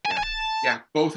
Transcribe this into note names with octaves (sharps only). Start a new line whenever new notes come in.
G#5
A5
G#5
A5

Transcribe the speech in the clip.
Yeah, yeah, both